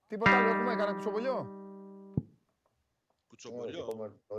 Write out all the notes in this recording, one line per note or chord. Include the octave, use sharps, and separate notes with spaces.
G3 D#4 F5